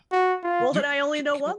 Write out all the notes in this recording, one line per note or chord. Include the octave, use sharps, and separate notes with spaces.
F#4
F4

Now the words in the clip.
well, do- then I only know one.